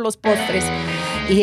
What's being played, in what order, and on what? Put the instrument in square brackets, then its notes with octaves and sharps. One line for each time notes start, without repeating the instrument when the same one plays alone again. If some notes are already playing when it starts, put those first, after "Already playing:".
[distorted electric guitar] G2 [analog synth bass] A3 [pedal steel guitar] C#5
[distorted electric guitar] F#3 B3 [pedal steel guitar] A4 F#5
[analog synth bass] E2 [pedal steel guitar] B4 F#5
[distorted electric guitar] F2 D#3 [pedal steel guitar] D#4
[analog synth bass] D2 [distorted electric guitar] G#3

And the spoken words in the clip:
los postres. Y